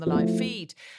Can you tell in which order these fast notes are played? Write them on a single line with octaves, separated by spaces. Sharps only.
F3 E4 A4 A3